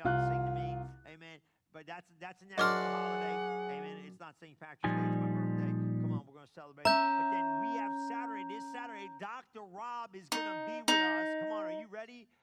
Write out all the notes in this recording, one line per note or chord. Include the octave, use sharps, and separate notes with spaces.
C2 F4 F#6
F#2 D4 G#4 D#5 F#5 C6 D6 F6
A#2 F3 G3 D#4 G#5
C#4 E5 A#5 G6
D#4
D#4